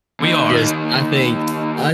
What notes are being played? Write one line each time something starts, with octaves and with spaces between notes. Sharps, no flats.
D#2 D#4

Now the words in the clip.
We are. Just I think I